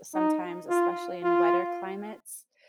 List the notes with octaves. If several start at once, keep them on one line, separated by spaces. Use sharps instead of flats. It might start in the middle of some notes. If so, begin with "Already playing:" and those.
D#4
F4
F4